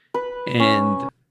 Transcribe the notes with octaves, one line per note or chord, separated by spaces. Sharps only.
B4
C#4